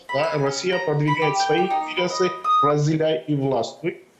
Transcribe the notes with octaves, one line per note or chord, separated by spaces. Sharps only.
B5
G#5
C#4
A#5
B5
G4
G5
G4
D#4
B4
D#5
D#6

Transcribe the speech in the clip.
Да? Россия продвигает свои интересы, разделяй и властвуй.